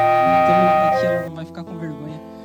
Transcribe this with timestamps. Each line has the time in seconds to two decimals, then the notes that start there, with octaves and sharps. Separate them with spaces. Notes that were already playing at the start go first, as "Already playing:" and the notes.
Already playing: A#2 D#5 G5
0.16 C4
0.41 A#2
0.65 F#3
0.90 A#2 C5 D#5